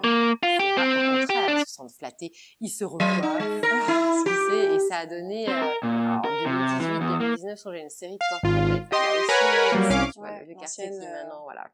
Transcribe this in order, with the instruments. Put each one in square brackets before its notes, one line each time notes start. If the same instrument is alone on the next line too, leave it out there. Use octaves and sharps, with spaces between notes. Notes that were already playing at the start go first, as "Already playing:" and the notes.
[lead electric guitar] A#3
F4
G4
C4
G4
D4
[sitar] F#3
D#4
G#3
A#4
E4
G4
[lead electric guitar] C4
A#4
A#2
A#4
C3
E3
E2
A#3
[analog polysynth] F5
G#1 F4
G4 D#5 C6
A#4 B4 C#5 F#5 G#5 B5
F#3 G3 A#3
C2 C#4 F5 D6